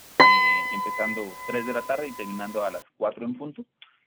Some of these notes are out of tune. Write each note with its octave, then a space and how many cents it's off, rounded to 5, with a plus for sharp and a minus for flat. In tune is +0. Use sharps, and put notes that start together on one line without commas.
B5 +35